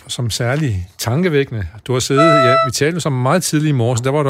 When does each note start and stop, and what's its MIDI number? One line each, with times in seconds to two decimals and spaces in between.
2.16 2.63 76
2.16 2.63 88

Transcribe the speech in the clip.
som særlig tankevækkende. Du har siddet, ja, vi talte jo sammen meget tidligt i morges, der var du